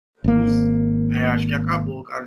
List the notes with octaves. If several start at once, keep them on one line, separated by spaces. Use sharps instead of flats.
G#1 A#3